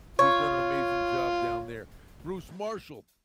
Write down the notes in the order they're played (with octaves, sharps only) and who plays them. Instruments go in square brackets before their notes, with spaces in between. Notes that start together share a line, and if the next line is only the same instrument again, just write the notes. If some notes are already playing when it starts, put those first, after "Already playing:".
[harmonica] F4 [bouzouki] C#5